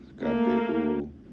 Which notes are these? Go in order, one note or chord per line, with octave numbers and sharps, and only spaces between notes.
A3 A#3